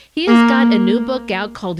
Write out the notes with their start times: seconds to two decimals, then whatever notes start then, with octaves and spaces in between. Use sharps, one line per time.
0.27 A#3